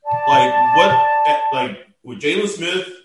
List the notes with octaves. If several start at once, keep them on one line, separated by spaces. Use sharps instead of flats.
D5 A5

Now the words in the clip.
Like what, like with Jaylon Smith,